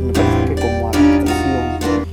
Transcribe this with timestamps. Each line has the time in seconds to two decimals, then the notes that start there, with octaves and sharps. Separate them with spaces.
0.14 A2 D3 E3 C4 C#4 F4
0.57 D5 G5
0.93 D#3 G3 C#4 D4 F4
1.26 D#4 F4 F#4
1.81 E3 A#3 D4 F4